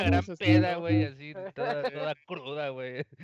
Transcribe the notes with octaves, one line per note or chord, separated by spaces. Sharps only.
F#2
G#2
G#2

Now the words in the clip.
Una gran peda, güey, así, toda, toda cruda, güey.